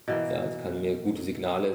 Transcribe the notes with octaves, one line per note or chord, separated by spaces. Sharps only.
B2 E3 A#3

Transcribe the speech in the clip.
Ja, es kann mir gute Signale